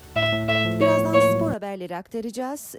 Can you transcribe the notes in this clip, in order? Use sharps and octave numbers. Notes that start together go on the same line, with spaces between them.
A2 E5
A2
A3 E5
F3
A2 C#5
A2
A#3 C#5
F#3